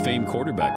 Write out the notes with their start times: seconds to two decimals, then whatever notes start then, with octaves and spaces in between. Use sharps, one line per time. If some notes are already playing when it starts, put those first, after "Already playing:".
Already playing: G2 F3 G#3 F5
0.60 G#5